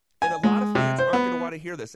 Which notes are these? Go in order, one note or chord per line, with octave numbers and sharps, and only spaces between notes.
G#5
G#3
C3
C5
B3